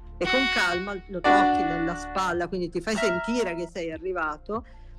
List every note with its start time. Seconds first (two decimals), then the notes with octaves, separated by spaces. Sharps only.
0.24 F#4
1.24 D4 F#4 D5
2.95 E5 A#5 F6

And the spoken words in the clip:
e con calma lo tocchi nella spalla, quindi ti fai sentire che sei arrivato